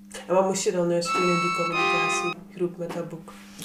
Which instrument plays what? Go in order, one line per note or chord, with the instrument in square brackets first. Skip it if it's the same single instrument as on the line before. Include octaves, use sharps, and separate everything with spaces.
[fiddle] C#6 E6
[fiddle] F4 G4 [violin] D#6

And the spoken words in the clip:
En wat moest je dan juist doen in die communicatiegroep met dat boek?